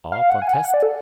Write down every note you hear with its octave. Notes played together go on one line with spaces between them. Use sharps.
F5
F#5
G#5
F#5
G#5
F#5
D5
A4